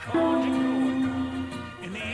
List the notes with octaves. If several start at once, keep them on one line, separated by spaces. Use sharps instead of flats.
C4 E4